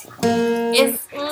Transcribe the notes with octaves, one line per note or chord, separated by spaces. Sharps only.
A#3